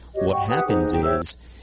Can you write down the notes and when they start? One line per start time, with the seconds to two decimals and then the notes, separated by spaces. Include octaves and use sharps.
0.14 F#4 G4 C#5 D#5
0.31 F#5 G5 C#6
0.48 G4 B4 F#5 D#6
0.66 D#4 G#4 C5
0.91 G5
1.04 C5 C#5 E5 E6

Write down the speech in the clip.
what happens is